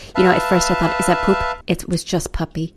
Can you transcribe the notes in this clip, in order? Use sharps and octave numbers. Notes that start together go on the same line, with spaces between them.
B4 E5 F5 A5